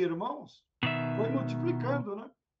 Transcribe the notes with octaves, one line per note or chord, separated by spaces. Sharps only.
B2 D#3 E5